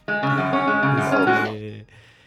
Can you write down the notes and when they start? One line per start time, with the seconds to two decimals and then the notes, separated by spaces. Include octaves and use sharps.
0.08 G#3
0.23 C#3
0.38 F#2
0.53 C#4
0.67 G#3
0.83 C#3
0.97 F#2
1.12 C#4
1.27 G#3 F#4